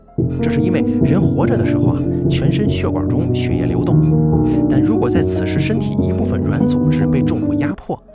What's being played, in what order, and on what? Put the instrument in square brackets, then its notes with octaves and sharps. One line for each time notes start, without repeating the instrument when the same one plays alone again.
[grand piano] F1
A#3
G#2
B3
F#1
F#1
A#2
D4
F1
F3
F#1
F#1
F#2
D4
B2
B2
A#1
A#1
D#2
A#3
B1
D4
G#2
F#4
F#2
D#4
F#1
G#3
F#2
B3
D2
B3
D#2
B3
G#2
D4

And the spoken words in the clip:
这是因为人活着的时候啊，全身血管中血液流动，但如果在此时身体一部分软组织被重物压迫，